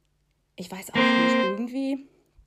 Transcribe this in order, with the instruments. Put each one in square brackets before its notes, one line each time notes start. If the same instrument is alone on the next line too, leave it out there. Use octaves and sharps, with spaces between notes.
[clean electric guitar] A#3 C4 [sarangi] C5